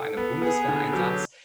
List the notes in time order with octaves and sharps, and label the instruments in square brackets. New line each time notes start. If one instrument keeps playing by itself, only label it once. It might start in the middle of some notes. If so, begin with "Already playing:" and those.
Already playing: [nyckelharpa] A4
[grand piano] B3
[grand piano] B3 [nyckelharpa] G#4
[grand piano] D3
[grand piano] F#3 [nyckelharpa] G4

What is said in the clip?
einem Bundeswehreinsatz,